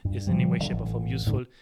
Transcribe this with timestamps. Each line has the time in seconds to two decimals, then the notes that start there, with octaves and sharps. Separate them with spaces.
0.05 G2
0.27 A#2 C#3 F3 G3
0.59 D2 D3 F#3
0.72 A1
1.25 A1 G#2 D3